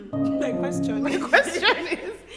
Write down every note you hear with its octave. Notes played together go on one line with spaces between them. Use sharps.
C#3 D#5
C4
F3
C#3
C#4